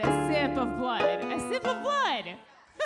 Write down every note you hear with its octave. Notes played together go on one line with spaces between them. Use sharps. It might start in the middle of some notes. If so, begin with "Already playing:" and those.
D2 D3 F#3 E4 F4 G#4
G#4 B4 D5 D#5 G#5
B3
A3 F5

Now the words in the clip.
A sip of blood. A sip of blood.